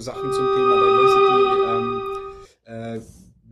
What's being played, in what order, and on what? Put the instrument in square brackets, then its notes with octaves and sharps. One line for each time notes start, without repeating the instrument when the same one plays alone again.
[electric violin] G4 D#6